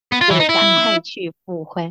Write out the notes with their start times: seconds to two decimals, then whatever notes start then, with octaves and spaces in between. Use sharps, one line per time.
0.12 B3
0.21 F4
0.31 E3
0.40 D#4
0.49 E4